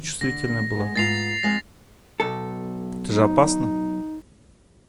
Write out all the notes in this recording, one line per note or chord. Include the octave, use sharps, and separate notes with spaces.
D3 A#6
G#3 B3
G#2 B3 F4 A6 C7 F7
F2 G#3 F5 A#6
B1 A4
D#4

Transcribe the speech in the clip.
чувствительная была. Это же опасно.